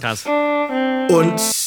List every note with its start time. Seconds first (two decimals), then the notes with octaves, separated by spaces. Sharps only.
0.26 D4
0.72 C4
1.18 A3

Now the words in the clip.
Krass. Und